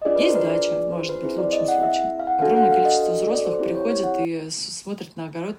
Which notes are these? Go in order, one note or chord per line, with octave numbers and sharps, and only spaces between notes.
D#5
D4 F4 G#4 D5
B4
C5
A#4
B4
D5
B4
C5
B4
C4 E4 G#4 C5
D5
D#5
F#5
E5
F5
F#5
D4 F#4 A4 F5
F#5
F5
D#5
D#5
D5
C5
C4 E4 G4 C5
C#5
C#5
F#5